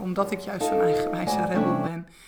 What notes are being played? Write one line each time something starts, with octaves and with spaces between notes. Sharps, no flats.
F#2
D#4 F4 A4
D2 G#2 F#4 D5 G#5
C3 G3 A3 C#4 D4 E4